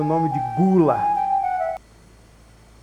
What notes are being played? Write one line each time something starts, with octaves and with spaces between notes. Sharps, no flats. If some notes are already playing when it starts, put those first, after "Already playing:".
Already playing: G#5
G5
G#5
G5
F#5
E5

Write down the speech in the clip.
o nome de gula.